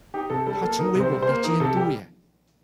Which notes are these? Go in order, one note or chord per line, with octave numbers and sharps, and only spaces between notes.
D#4 G4
C3 A4
G3 A4
A#3 A4
D#4 A#4
C3 C5
G3
A#3 C5
D#4 A#4
C3 A4
G3 G4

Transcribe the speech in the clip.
他成为我们的监督耶。